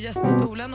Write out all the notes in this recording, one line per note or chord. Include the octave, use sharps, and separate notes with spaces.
F#4
B2 G3 C4 G4